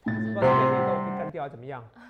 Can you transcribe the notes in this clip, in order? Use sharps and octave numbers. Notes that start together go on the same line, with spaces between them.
A2 A6
G2 C3 G4 C5 F#5 G5 C6